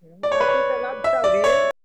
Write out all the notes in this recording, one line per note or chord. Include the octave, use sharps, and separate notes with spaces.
D5
C#5
B4
C#5
E5
D5
C#5